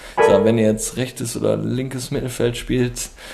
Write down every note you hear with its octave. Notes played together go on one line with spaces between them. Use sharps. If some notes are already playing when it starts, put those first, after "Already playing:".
A4 A#4 D5 G#5 B5